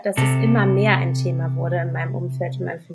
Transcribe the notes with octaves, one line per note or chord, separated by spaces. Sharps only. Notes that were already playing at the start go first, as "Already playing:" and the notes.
C3 A4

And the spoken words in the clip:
dass es immer mehr ein Thema wurde in meinem Umfeld, in meinem